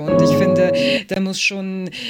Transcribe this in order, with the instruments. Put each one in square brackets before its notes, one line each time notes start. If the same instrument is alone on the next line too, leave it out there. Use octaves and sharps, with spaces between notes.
[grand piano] G#1 G2 E3 G#3 B3 [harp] C#5
[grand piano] C#3 G#3 B3